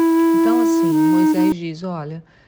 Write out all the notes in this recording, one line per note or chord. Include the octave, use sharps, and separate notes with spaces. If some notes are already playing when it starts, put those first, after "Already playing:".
Already playing: E4
D#4
D#4